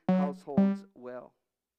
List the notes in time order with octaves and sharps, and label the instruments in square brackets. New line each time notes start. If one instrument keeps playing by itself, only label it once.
[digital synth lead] F#3
G3